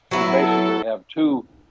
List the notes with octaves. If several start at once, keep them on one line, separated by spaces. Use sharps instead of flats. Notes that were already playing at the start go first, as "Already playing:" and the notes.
F#3 B3 E4
A4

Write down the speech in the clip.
you basically have two